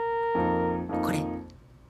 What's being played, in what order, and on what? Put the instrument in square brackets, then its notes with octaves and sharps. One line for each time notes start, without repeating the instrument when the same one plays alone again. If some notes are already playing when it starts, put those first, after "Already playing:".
Already playing: [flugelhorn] A#4
[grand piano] F2 F3 A#3 D#4
F2 F3 A#3 D#4